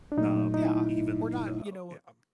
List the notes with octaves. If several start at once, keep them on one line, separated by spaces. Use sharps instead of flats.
D4
A#2 F#3 A3 D#4
D#4
E4